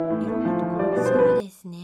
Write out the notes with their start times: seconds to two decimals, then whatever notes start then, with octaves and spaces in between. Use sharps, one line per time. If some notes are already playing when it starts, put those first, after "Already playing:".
Already playing: E3 E4
0.10 A2
0.28 A3
0.45 F3
0.62 F3
0.79 G3 D5
0.92 B2 D5
1.06 C5
1.14 B2 B4